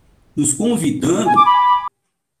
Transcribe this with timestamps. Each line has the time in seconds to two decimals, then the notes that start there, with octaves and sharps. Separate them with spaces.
1.26 G#5
1.36 D6
1.46 B5